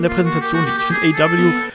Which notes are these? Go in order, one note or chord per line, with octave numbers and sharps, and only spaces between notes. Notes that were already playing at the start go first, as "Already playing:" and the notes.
Already playing: A#3
F4
F#4
G4
F#4
G4
G4
G#4
A4
B3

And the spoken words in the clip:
der Präsentation liegt. Ich finde AW